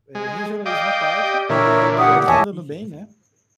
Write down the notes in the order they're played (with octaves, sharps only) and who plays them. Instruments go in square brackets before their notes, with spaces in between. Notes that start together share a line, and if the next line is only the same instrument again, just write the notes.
[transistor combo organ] G#3
[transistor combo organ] D5 D#5 G5 [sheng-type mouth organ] F5
[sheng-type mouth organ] G4
[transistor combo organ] A#2 D3 E3 [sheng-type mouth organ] A#4 C#5 E5
[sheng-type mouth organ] G4 [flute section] F#5 D#6
[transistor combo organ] E2 [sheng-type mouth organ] C#5 D#5 E5 [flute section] G#5 A5 D6